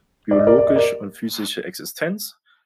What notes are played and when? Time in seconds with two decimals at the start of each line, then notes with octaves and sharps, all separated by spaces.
0.31 D5
0.39 D#5
0.47 A#4 D5
0.59 D5
0.68 D#5
0.76 A#4 D5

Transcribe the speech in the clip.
biologisch und physische Existenz.